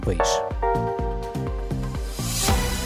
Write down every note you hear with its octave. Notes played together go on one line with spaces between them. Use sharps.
A#4 C#5 D5 E5 F#5 A5
G4 A#4 F5 A#5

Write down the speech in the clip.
país.